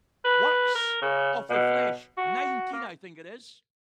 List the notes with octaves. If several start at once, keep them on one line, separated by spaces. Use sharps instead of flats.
B4
A#4
C#3
B2
F#4
A#3